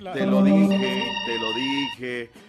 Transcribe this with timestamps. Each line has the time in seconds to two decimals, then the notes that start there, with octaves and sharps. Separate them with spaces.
0.20 G3
0.71 A#5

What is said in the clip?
la- Te la lo dije, sí. te lo dije.